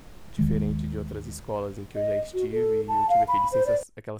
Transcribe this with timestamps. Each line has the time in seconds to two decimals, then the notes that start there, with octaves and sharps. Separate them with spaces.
0.39 D#2 D#3 G#3
1.95 D#5
2.34 F#4
2.52 A4
2.88 A5
3.09 F5
3.28 B5
3.52 C5
3.66 D5